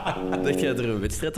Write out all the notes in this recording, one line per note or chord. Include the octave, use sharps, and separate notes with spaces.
F#2